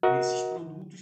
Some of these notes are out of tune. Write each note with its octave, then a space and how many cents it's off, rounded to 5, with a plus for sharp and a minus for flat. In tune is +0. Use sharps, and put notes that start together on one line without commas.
F#4 +0 A#4 +15 D#5 +40